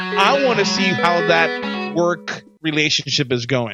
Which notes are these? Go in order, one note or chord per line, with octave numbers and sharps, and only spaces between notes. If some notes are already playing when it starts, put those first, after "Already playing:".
Already playing: F#3
G#4
G#3 C#5
F#3
D#3 G#3
F#3
G#3 B3
B4
G#4
B4
G#3 C#4
F#4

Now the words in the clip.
I want to see how that work relationship is going.